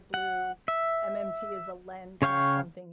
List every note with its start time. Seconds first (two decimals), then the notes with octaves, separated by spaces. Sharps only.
0.14 F#5
0.68 E5
2.22 C#3 C#5 F5 G5 C#6